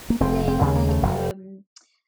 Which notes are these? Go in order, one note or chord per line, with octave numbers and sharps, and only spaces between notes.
A#3
F1 C4
C4
D#2 C#3
A#3
A3
F1 F#3